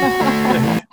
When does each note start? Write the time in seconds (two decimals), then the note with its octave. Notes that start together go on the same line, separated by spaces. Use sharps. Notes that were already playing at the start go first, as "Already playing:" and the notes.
Already playing: F#4
0.21 A3
0.63 E3